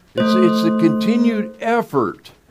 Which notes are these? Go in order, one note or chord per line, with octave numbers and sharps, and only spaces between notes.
A3 C5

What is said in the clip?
It's, it's a continued effort